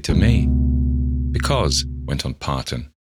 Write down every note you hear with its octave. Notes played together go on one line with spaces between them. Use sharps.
C#2 B2